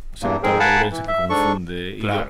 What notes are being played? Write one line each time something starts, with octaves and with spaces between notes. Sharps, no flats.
E2 G2 A#3
F2 G#2 C4 G#4 A#4
A#4 F5 F#5 G#5 A5 B5
E3
E5
G#2 D4 A4 C#6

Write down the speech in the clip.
sector de Ourense que confunde Claro.